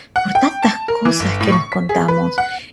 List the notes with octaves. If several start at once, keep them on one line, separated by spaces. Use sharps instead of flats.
F#5
G5
A5
A#4
E3
G1
A2
C#6
B6
G#4
B4
F#5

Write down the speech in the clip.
por tantas cosas que nos contamos.